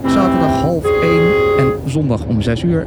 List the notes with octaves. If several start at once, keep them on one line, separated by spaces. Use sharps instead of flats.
C3 E3 A3 C4
G3 C4 F#4 G#4